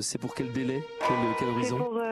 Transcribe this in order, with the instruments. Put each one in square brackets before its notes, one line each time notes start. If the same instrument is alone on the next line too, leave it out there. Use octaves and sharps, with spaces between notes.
[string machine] A#4
[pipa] D#3 F3 G3 [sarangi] B4 [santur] A5 B5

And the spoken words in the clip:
c'est pour quel délai, quel, quel horizon?